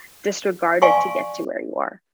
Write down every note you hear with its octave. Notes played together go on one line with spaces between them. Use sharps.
D5 F5 G#5 C6 C#6